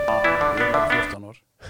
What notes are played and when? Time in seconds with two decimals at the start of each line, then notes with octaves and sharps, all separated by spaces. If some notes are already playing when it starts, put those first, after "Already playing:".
Already playing: D5
0.08 A2
0.24 E3 B3 E4
0.41 D3
0.57 B3 D4
0.74 D3 E5
0.90 B3 D4